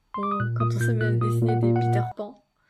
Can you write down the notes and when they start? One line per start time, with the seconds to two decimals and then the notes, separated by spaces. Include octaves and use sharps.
0.14 C6
0.23 D6
0.31 D#6
0.40 A#2 F#6
0.60 A#2 D#6
0.80 A#2 G6
1.01 A#2 F#6
1.21 A#2 D#6
1.42 A#2
1.49 F#5
1.62 A#2
1.76 F#5
1.83 A#2